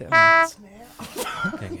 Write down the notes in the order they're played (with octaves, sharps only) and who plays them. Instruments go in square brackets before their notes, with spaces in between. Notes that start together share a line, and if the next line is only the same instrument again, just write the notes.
[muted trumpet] E4